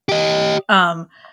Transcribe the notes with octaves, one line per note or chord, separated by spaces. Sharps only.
G4 D#5